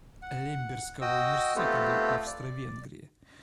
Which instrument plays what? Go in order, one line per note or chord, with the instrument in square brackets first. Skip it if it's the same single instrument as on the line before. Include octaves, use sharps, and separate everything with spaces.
[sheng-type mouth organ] F#5
F#4 D#5 G5 D#6 E6
A3 B3 C4 F4 G4 A4
D5